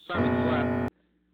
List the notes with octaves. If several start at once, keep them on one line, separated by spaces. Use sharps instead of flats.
F#1 B2